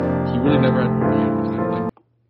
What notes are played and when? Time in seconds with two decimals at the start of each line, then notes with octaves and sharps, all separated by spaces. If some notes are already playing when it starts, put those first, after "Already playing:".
Already playing: F2 C3 F3 A#3 D4
0.45 D2 C3 F3 A3 C4
1.01 G2 E3 A3 C4 F4
1.58 A2 F3 A#3 F4 A4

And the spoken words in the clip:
he really never had revealed kind of like